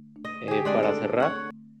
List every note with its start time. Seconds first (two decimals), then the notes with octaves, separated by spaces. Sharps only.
0.25 D#5
0.48 G4 G#4
0.65 G#3 D4 D5
0.83 A4
1.20 C#5 F#5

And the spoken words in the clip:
eh, para cerrar,